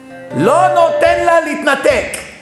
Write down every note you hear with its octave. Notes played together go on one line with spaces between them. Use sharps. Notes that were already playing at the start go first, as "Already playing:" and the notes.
Already playing: C4
F3
C3 D4
C3
A#2
G3
F3